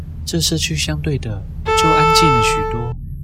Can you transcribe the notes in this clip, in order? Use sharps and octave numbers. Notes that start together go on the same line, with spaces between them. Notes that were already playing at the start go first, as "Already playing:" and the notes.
A4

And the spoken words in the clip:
这社区相对的就安静了许多。